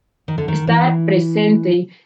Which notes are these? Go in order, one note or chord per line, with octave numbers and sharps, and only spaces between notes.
D#3
D3
D#3
E3